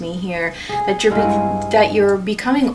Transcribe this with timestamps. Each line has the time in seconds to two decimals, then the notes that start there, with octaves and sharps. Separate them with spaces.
0.69 G#4
1.11 G2 G#3 E4 F5